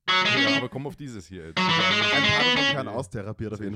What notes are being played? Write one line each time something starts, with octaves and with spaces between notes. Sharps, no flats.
F#3
G#3
C#4
C#4
F#3
E3
F#3
G#3
G#3
C#4
G#3
B3
C#4